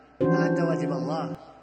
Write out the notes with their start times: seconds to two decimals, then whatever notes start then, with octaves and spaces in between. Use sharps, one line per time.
0.21 E3 F3 C#4 D4 F#4 C5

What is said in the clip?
هل أدى واجب الله؟